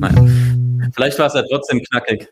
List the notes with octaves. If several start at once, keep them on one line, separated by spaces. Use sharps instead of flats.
B2